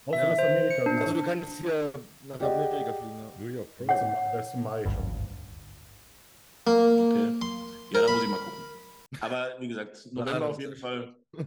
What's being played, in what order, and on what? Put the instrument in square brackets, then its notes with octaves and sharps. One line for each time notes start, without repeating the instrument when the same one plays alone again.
[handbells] E5
C5
C#7
D4
[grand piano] G4 G#4 D5 D#5 F#5
[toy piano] C#5 F#5
[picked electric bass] G#1 D2 G2
[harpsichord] A#3
C6
A#4
B5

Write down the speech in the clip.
Außer Ja. Westamerika rüber. Also du kannst hier nach Amerika fliegen, ja. New York das, ist im, Pro. Mai- das ist im Mai schon. Okay. Ja, da muss ich mal gucken. Aber wie gesagt, November auf jeden Fall.